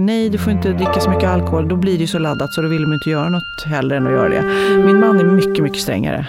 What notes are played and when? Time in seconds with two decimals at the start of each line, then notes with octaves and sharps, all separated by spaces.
0.22 F2
0.82 A4 D5
1.68 G3
2.14 F6
3.99 G3 G4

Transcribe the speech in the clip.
nej, du får inte dricka så mycket alkohol, då blir det ju så laddat så då vill de inte göra något hellre än att göra det. Mm. Min man är mycket, mycket strängare.